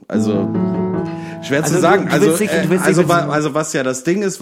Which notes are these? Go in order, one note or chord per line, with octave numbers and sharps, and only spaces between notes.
A2
E3
F#3
F#3
E3
F#3
F#3
E3
D3